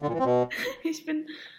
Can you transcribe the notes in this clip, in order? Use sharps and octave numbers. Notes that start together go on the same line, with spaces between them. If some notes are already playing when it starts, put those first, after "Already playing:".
D3
A#2
E3
C4
B2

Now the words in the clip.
Ich bin,